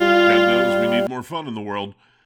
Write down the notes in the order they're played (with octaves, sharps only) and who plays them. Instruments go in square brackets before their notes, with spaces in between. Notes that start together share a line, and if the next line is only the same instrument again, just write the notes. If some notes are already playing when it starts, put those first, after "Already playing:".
Already playing: [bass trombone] G3 [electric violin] F4